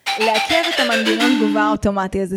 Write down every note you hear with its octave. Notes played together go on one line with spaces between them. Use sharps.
G5
A5
G5
F5
F5
E5
D5
C5
E4
D4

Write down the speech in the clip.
לעכב את המנגנון תגובה האוטומטי הזה.